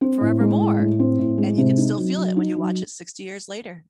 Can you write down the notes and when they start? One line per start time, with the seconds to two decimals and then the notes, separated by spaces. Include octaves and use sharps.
0.01 C4
0.21 A2
0.41 G#3
0.60 A2
0.79 A2
0.99 C4
1.19 A2
1.38 G#3
1.58 C3
1.78 D#4
1.98 F#3
2.16 F#3
2.36 D#4
2.56 F#3